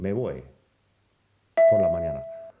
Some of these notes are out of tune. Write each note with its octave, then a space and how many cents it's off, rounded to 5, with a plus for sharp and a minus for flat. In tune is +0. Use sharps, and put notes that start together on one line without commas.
E5 +0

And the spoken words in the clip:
Me voy por la mañana.